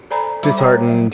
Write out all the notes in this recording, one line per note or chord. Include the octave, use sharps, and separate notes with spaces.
A4 C5 D5 G#5 A#5 B5
G3 C5 B5 D6
C5 C#5 G5 A#5
F#3 D5